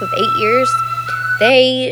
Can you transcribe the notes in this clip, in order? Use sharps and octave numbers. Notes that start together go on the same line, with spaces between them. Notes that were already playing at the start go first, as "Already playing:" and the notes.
Already playing: E6
F#6